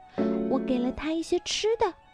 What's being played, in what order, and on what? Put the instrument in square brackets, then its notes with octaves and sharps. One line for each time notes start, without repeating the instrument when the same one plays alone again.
[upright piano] F#3 A3 C#4 F4